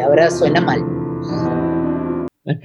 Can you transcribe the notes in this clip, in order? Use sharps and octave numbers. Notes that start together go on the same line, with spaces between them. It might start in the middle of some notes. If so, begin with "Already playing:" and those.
Already playing: F1 E2 B2 F4 G4 A4
F4
F4
C4
F1 E2 D3 F3
E2 B2 D4
C4
B3
C4
E4
C4
D4
E4
F4